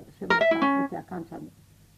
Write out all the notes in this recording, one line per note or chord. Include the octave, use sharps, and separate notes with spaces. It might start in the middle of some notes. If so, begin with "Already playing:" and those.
A#4
E5
E4
C#4